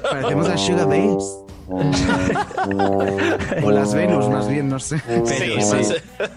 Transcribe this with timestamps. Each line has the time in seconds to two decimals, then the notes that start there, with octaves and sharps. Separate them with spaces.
0.23 G2
1.68 F#2
2.65 G2
3.61 G#2
5.06 A#2
5.54 G#2